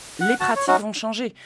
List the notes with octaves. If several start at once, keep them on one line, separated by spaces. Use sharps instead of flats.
F#5
F#4 A5
C#5
F#3 C#4 D#4 F#4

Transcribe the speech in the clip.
les pratiques vont changer.